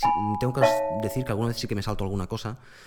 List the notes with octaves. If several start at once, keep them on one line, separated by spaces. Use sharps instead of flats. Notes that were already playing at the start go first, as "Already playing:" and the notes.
G#5 B5
D#4 C#5 E5 F5 A5